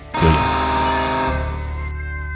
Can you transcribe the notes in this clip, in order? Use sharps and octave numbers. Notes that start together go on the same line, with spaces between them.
C3 D#4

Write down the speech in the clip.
留言。